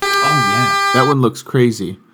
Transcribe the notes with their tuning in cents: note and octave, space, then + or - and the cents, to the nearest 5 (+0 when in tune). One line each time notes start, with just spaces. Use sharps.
G4 +25